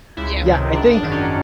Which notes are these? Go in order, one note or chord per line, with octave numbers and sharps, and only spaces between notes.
C#2 E4
C3 D#3
G#1 D4
D4
F#2 D#3
C#4